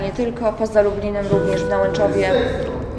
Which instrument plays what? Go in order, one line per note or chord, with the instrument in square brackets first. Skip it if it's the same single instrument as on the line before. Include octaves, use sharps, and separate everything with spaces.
[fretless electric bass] A2 D#3 F3 [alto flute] B4
[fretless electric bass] G#1